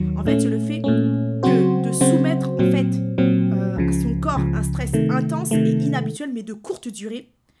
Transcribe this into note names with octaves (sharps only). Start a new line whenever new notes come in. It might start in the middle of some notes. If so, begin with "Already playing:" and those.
Already playing: D#2 D#3 F#3
A#2 A3 C#4
A#2 A3 C#4
C#3 F#3 C4 F#4 C5
C#3 F#3 C4 F#4 C5
A#2 F#3 C4
A#2 F#3 C4
C#2 C#3 F3
C#2 C#3 F3
C3 D#3 A3
C3 D#3 A3